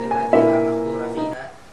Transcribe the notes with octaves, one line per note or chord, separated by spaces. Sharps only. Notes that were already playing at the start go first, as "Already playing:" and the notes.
Already playing: A#2 A#3 A#5
G#5
A#2 A#3 E4 E5
D#4